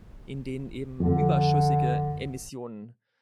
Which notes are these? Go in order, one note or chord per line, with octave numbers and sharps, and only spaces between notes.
F2 D3